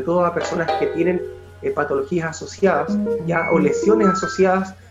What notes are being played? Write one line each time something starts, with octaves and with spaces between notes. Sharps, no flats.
E3 E4 D5
F#3 F#4 G#4 B4 D#5 G5
B4
G#3
A#4
E3
C#7
F#3
A#4
E4
E6
G6